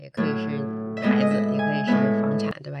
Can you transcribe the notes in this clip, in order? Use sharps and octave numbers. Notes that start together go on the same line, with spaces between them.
A2 F#3 A3
E5
A2 G#3 B3 D#5
D#5
E5
G#5
A2 G#3 B3 E5